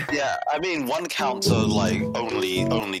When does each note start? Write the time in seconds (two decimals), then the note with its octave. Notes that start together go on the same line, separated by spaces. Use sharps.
0.09 A#6
1.19 G3
1.44 F2 A2 D#3 G#3 A3
2.01 B4
2.31 F#4
2.56 F#1 E4 C#5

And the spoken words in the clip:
yeah. I mean, one counts are like only only